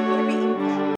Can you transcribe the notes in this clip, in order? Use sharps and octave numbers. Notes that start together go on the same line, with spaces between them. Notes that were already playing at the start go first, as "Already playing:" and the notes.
Already playing: A3 D4 F#4 C#5
D3 G3 D4